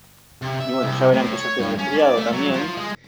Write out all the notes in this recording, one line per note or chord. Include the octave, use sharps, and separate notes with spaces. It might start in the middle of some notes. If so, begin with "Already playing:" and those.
C3
E5
C2
A2
C#5
G2
C#4
D5
A3
F#3
F3
G#3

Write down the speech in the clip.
y bueno, ya verán que yo estoy resfriado también,